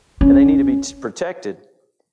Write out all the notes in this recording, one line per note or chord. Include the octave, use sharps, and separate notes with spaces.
C#4